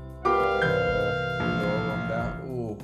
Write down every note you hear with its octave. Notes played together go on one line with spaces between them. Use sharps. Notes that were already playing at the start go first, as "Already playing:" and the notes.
B3 G4 A#4 F5 G5 D6
G#2 C3 E3 G6
A#1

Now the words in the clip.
uh, dolgom, de uh,